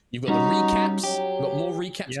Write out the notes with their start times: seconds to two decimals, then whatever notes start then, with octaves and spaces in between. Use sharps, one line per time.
0.28 G3 C#4 D#4 F#4
1.03 F#3 G4